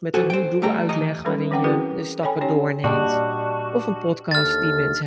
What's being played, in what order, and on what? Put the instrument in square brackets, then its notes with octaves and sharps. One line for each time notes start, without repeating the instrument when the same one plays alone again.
[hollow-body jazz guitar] F#4 A4 C5 G#5
C5 G5
G3 A3 G5 A#5
E3 D#5 A#5
[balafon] G3 G#3 C#4 A4 B4 B5
E3 C4 C#4 F#5 G5 D6
E4 F#4 G#4 A#4 B4
A4 C#5 G5 G#5 B5
C#4 D#4 G4 C#5
[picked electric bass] A#2 [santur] G3 D4 D#5 [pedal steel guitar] F#4
[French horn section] D#2 D3 A4 [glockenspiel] F6 A6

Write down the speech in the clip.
met een hoe-doe uitleg waarin je de stappen doorneemt. Of een podcast die mensen